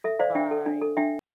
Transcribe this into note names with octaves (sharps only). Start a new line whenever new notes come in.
A4 E5
C5 D5 F5
D4 E5 G5
A4
D4
A4
D4 E5 G5